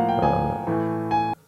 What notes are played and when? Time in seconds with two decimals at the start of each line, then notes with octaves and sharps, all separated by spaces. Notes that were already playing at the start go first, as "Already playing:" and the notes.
Already playing: A2 F3 A#3 F5 F#5
0.08 G5
0.23 G#5
0.67 A2 E3 A3
1.11 G#5